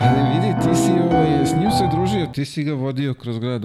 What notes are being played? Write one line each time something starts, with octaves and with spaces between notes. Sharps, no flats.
C#2 B2 F#5
C#2 C3 E3
D#2 C#3 E3 F#5
E2 B2 G5